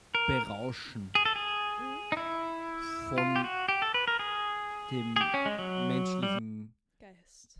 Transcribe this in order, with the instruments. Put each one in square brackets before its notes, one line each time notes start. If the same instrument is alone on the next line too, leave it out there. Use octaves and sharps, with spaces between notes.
[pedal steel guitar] A#4
G#4
A4
G#4
D#4
E4
F4
G4
F#4
G4
A4
B4
A#4
G#4
G#4
G4
C#4
G#3
F#3
G3